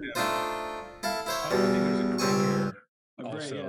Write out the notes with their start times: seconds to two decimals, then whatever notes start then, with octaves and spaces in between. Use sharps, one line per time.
0.15 A3 D4 D#4 F4 C5
1.03 E4 A4 F5
1.26 E4 C5 C#5
1.50 E2 B2 G3
2.18 C#2 G3 C4 G#5 C#6